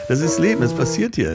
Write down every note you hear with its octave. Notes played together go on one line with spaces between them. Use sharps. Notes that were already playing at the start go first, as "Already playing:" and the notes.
Already playing: D5
A#4
E4 C#5
A#4
E3
A#4